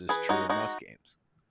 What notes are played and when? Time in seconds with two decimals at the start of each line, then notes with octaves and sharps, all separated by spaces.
0.09 E3 G#4 B4
0.29 G#3 C#4 D#4 F#4
0.49 G#3 D#4 F#4